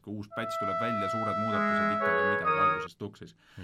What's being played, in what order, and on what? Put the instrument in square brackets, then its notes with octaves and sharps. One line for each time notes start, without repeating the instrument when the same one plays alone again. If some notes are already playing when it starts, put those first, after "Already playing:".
[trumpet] E5
[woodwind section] G#3
G#4 B4 C#5
[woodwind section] D#3 C#5 D#6 [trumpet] A#4